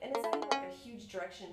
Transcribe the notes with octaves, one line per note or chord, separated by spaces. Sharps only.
A#3
A3
D3
G#3
C#4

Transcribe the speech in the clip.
and it's not even like a huge direction